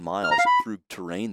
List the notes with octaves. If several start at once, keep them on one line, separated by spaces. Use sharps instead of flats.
F6
A#5
F5
B5